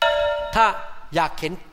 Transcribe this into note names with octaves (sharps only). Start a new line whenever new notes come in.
D5 E5 A#5 F6 F#7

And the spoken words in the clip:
ถ้าอยากเห็น